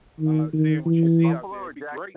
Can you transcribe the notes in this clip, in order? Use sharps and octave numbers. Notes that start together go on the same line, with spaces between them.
D#3
D#3
E3